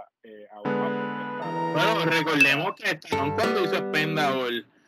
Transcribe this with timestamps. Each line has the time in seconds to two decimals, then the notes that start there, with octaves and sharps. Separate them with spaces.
0.65 D3 G#3 B3 B4
1.42 E3 A#4 A#5
2.41 E7
3.12 G2 A4
3.43 G3 B3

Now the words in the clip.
eh, aún más porque Stallone... Bueno, recordemos que Stallone cuando hizo Spendable